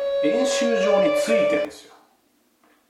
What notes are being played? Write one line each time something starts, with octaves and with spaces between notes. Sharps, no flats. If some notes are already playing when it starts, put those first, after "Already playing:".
Already playing: C#5
D5
D5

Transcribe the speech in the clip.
演習場についてるんですよ。